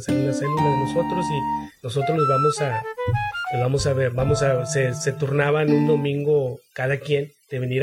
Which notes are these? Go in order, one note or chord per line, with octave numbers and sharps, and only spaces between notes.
C4 D4
C6
D2 G5 A#5
F5
E6
G#4
A5
A4
B4
G#5
F6
F#5
G2 C5
D3 D#3 E4 F4 A4
A#3 D4 G4 A5 B5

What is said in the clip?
ser una célula de nosotros y nosotros los vamos a, los vamos a ver, vamos a, se, se turnaban un domingo cada quien de venir